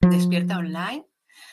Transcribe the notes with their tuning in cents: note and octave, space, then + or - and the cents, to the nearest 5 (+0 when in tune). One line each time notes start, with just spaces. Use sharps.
F3 +35